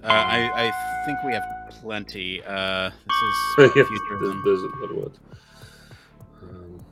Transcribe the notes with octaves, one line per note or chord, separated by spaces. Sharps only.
F#5 C6
C#6 D6 G6 C#7 F#7